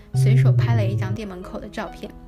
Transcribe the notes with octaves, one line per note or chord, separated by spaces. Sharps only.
C3
B2
A2
A#2
A2